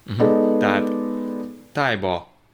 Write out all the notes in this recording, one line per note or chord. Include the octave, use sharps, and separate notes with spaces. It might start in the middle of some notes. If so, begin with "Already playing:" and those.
G#3 B3 D#4 A4 D5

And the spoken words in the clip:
Uh-huh. Tehát tájba,